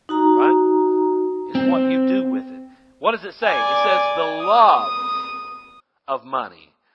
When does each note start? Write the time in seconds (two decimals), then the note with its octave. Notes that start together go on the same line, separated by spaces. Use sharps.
0.09 D#4 F#4 A#5
1.55 C4
3.44 D5 G#5
4.41 D#6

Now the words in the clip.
right? It's what you do with it. What does it say? It says the love of money,